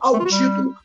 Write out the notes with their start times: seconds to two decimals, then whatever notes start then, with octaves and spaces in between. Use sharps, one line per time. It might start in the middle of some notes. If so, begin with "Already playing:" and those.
0.14 A3
0.19 F4
0.25 F#4
0.31 G3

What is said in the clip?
ao título,